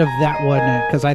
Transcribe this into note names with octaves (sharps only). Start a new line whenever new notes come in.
G#5 A#5
D#5 C7 D#7
A#4 C5 G#5